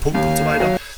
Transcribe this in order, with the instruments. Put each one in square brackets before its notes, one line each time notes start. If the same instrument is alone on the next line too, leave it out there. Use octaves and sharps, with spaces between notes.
[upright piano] D#2 [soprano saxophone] F5
[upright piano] F#3